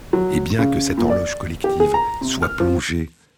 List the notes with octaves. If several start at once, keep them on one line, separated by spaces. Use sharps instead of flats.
F#3
C#3
A#2
D5
G4
G#4
A#5
C3
F6
F3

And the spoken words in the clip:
Et bien que cette horloge collective soit plongée